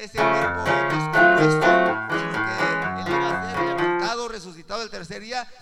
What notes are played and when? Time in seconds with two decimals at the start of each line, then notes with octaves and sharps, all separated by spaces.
0.17 C#3 F3 A3 C#4
0.41 F2
0.65 C#3 F3 A3 C#4
0.90 D#3
1.13 F#3 A3 C4 F4
1.38 D#3
1.61 F#3 A3 C4 F4
1.86 A2
2.09 E3 G#3 C#4
2.34 A2
2.58 E3 G#3 C#4
2.82 F#2
3.06 C#3 F3
3.30 F#2
3.54 C#3 F3
3.78 F3